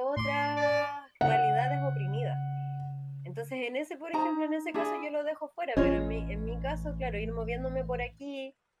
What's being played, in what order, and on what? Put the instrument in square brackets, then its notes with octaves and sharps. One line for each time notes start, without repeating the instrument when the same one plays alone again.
[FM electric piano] A2 D6 [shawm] C6
[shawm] D5
[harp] C#3 [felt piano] F#5
[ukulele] D#4 C5 A#5
D4 E4 G#4
[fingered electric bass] A1 [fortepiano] C#4 [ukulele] F4 C#5 D#5